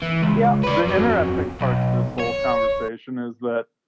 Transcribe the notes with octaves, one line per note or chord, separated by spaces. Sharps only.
E3
C#2
B4 D5
F2 F#3
B1
C#5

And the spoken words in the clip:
Yep. The interesting part to this whole conversation is that